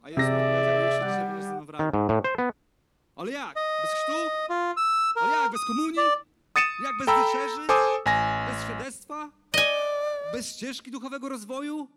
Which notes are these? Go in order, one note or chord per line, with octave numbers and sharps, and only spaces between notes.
C3 G#4 D5 E5 A#6
G3 G4 F#5
D#3
G#2
A2
C5
B3
D#5
F4
E6
A#4
D#6
D5
D#6 A6 C#7 D#7 E7
A4 G5 A#5 B5 E6
A4 C5 G#5 D6 D#6
A1 G#5 A#6
D5 D#5 G#5